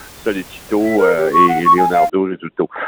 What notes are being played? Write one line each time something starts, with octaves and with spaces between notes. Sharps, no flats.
E5
A#4
G4
C#6
F#5
C#6
G#5
F5